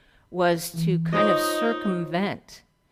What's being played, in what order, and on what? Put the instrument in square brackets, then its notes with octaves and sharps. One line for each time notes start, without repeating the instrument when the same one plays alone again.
[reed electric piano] E3
[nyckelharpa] D#4 [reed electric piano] F4 C5 C#5 [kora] D#5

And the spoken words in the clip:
was to kind of circumvent